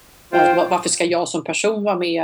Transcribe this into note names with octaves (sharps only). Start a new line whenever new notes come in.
F4 C5 G5